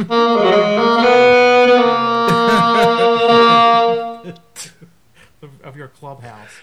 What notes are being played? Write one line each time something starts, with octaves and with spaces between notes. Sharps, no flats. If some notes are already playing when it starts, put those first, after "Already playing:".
A#3
A#3
G#3
F#3
G#3
A#3
A#3
B3
B3
A#3
A#3